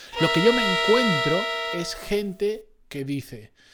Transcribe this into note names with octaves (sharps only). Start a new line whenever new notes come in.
A#4 E5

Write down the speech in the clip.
lo que yo me encuentro es gente que dice,